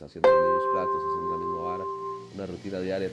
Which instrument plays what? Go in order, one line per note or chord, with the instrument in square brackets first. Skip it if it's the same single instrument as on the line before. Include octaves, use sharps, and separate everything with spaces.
[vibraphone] G4 C6 [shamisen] C5